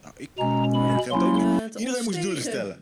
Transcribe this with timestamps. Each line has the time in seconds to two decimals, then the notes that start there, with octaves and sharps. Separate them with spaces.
0.38 B2 G#3 C#4 A#5
0.74 B5
1.10 F#3 A#3 C#4 E4 C6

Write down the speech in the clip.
Nou, ik, eh, ik ben op ook. eh, iedereen moest doelen stellen.